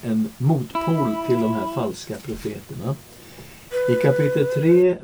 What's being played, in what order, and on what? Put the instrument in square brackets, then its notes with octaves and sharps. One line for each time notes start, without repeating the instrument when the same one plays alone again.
[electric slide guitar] E4 [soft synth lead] B5
[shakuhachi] B4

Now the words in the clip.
en motpol till de här falska profeterna. I kapitel 3,